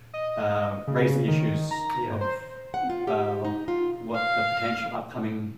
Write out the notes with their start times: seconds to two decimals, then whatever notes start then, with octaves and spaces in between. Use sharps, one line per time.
0.14 D#5
0.87 C#3
1.28 D#3
1.71 A#5
2.21 C5
2.74 F#5
2.90 F4
3.07 G4
3.45 D#4
3.68 F4
4.15 F5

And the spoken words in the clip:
uh, raise the issues Yeah. of uh, what the potential upcoming